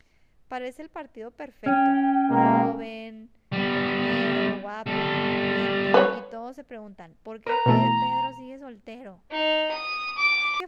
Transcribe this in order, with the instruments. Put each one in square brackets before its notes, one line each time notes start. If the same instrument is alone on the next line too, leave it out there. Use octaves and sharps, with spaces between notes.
[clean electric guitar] C#4 [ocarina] G5
[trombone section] B2 G#3 A#3
[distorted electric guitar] G3 B3
G3 A4
[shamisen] B4 C#5
[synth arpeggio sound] A#4 B4 [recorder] A#5
[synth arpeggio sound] B2 E3 A3
[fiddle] D#4
D#6
D6